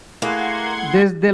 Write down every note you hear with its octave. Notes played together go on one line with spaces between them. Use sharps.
A3 A#3 E4 G#4 F#5 C6 G#6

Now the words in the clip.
Desde